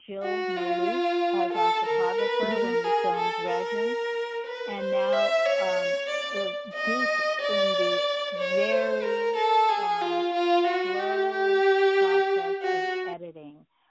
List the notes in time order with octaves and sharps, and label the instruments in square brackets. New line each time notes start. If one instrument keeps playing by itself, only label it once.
[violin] F#4
F4
A4
A#4
B4
A#4
G#4
A4
A#4
B4
C5
E5
C#5
D5
D#5
D5
C#5
C5
A#4
A4
G#4
F4
F4
F#4
G4
G4
F#4